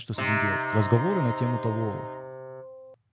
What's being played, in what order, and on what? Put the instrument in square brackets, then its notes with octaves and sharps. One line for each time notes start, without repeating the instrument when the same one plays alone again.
[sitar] C3 [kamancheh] D#4 C6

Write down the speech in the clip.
что с этим делать. Разговоры на тему того,